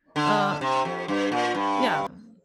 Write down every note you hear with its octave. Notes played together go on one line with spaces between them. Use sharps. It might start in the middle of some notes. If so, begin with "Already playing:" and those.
D3
C3
F2
G2
A#2
G2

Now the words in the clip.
äh, ja,